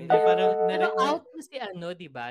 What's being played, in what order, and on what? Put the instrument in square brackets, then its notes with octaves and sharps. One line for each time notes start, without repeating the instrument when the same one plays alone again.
[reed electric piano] A4 D#5 F#5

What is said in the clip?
Hindi And, parang Pero nare- na- out na si ano, 'di ba?